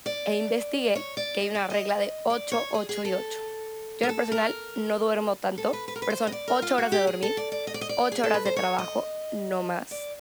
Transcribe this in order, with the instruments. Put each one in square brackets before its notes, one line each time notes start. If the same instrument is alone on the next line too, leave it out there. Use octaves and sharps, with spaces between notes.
[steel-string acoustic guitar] D5
C#5
D5
D#5
D5
D#5
D5
C#5
G#4
G#4
A4
A#4
A4
A#4
A4
B4
B4
A#4
B4
C5
D#5
D5
A#4
F4
F#4
G4
G#4
A4
D5
D5
D#5
D5
D#5
D5
G#4
A4
B4
C5
C#5
D#5
D5